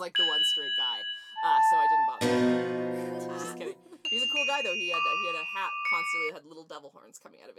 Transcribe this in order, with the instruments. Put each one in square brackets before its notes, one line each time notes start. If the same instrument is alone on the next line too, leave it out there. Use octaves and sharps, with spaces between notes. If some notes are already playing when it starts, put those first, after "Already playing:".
[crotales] G#6 F#7
[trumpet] A5
[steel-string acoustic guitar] B2 F3 B3 D#4
[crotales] F7
D#7
D6
C#7